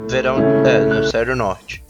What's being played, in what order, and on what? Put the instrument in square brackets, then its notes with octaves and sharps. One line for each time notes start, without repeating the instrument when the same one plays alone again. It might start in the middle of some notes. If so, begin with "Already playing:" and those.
Already playing: [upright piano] A2 A3
C#3 A3 C#4 E4
F#6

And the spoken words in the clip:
Verão, é, no hemisfério norte.